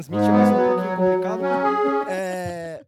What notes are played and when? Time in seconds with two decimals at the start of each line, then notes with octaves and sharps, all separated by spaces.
0.10 G#2
0.32 B3
0.54 F#3
0.75 F#3
0.98 F#3
1.19 F#3
1.41 C#4
1.63 G#4
1.85 C#4